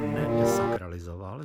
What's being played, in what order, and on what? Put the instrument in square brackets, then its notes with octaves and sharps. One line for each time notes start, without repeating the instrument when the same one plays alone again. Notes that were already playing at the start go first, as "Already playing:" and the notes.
Already playing: [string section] D3
[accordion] D#2
A#2
G3
A#2